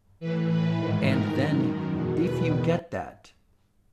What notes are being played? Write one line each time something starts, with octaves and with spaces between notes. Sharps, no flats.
A2 E3 B4
B4
G#2 D#3
A#4
F#2 D#3
E2 B2
B4
D#3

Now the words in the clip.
And then, if you get that,